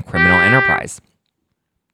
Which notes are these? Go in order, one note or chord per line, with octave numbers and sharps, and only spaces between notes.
G4